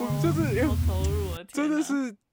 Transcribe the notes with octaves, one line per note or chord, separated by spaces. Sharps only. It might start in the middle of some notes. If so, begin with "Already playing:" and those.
Already playing: A3
D3
G2
B2 A3
D4
E2 B3
E2
E2
D2 D4